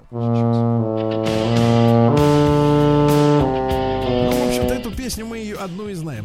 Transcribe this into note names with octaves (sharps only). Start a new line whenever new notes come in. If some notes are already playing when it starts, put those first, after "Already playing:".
A#2
A2
A#2
D3
C3
B2